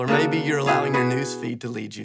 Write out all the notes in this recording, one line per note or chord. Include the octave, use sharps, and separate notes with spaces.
C#3 A#3 D4 F#4
B2 E4 G#4 F5
F#4 G#4 B4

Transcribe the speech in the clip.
Or maybe you're allowing your news feed to lead you.